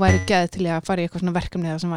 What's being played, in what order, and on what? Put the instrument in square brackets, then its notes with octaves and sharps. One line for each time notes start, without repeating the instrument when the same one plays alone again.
[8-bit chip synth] F#2 B6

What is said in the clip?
væri geð til að fara í eitthvað svona verkefni það sem